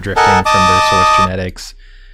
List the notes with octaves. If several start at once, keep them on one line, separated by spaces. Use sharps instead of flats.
A4 A#4 D#5 F#5 G#5 A5
D#5 A5 D6 D#6